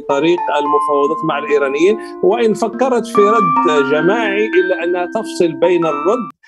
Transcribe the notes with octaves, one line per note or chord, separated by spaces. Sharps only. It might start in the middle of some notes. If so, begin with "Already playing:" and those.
Already playing: A4
A#5
D4
A5
D4 C6
A#3
D4
F4
F4
A#3
C4 D6
D6
C4 A#5
F6
E4 G6
A6
E4
G6
C4
E4
C4 A#5
E6
D6
C4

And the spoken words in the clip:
طريق المفاوضات مع الإيرانيين، وإن فكرت في رد جماعي إلا أنها تفصل بين الرد